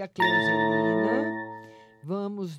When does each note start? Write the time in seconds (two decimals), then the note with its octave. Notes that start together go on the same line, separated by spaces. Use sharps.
0.20 A2 A#5 A6 A#6